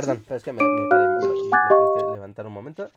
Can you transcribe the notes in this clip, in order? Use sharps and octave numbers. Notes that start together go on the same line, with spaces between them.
D4 C#5 D6 D7 D#7
F#4 F5 F6 F#6
G4
F#5 G#5 D6 F#6 G#6 A6
G4 D#5 F5 C#6